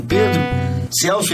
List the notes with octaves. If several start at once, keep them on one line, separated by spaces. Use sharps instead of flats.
G2 B3
F#2 C3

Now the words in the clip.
Pedro, Celso